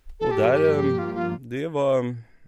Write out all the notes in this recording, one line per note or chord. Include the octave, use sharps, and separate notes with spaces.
A4
G2 F3 A#3 G4
G4
G4
F4
F4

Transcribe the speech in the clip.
Och där, eh, det var